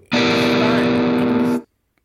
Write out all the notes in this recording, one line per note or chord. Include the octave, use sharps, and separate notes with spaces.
B3 D4 E4 G4 A4 A#4